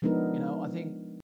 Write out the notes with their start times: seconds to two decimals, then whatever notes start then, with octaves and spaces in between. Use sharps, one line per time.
0.02 F3 G#3 B3 D4 D#4 A#4